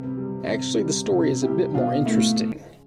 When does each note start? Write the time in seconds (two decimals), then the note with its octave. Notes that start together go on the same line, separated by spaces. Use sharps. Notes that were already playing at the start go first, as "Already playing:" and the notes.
Already playing: C3 G3 B4
0.17 G3
0.48 C3
0.79 G3
1.11 C3
1.42 G3 E4 G4
1.74 B2 D4 F4
2.06 A3 E4